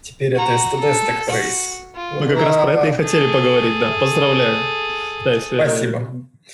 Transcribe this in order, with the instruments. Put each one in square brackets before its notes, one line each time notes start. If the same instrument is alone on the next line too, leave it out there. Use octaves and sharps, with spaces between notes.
[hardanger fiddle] F#4 A#5
A4
F#4
F4
E4 A#5
G#4 A4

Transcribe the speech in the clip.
Теперь это STD Stack Trace. Мы как раз про это и хотели поговорить, да. Поздравляю. Да, если Спасибо.